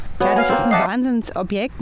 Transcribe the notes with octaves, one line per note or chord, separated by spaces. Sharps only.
B3 F#4 C#5
F5 G#5
A#3 C4
D#5 E5 F#5 A5 D6 C7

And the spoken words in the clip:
Ja, das ist ein Wahnsinnsobjekt.